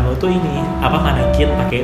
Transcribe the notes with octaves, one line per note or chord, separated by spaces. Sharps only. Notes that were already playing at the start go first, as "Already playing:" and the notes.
F#3
E4
F#3
D5
F#3